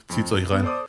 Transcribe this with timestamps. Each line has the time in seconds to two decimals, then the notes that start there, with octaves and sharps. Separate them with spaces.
0.09 F2
0.51 B3
0.63 A4 C5 D5 D6 D#6